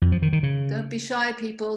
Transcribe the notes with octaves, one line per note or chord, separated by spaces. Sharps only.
F2
F3
D#3
D#3
C#3